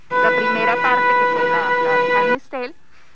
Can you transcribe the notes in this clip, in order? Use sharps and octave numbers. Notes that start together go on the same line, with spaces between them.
B4
B4
B4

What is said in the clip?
la primera parte que fue la, la de Handmaid's Tale